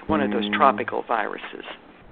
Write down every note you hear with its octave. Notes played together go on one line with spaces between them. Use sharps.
G#2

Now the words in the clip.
One of those tropical viruses.